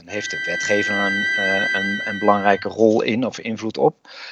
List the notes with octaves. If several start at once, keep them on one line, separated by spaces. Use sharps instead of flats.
G6 B6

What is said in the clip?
En heeft de wetgever een, uh, een, een belangrijke rol in of invloed op.